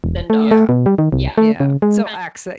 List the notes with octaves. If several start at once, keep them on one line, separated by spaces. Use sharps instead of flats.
E1
A3
A3
B2
G3
D#3
C2
A3
C#3
G#3